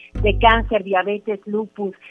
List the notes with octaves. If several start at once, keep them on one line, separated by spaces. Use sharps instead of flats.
G1 B3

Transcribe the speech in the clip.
de cáncer, diabetes, lupus,